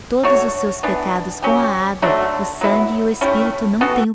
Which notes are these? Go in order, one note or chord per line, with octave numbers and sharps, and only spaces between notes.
A3 D4 F#4 C#5
E3 B3 D4
F#3 C#4 G4
D3 F#3 A3 D4
F#3 B3 E4
A3 C#4 E4 G4
E3 B3 F#4 A4